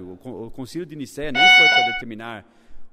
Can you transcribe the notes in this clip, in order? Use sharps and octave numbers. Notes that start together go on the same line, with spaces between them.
F#5